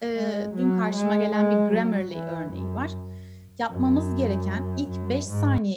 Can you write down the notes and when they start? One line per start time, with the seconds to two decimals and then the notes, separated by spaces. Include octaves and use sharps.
0.15 G#3
0.55 F#3
0.94 G#3
1.34 G#3
1.73 F#3
2.12 E3
2.52 F#2
3.70 F#2
4.88 F#2
5.27 G#2